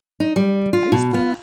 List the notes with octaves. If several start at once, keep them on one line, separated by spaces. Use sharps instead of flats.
D#4
G3
F4
B2
B3